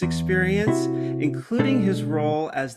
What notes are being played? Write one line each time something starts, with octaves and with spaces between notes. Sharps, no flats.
E2
C3 E4 F#4 E5
B2 G#3 D4 A4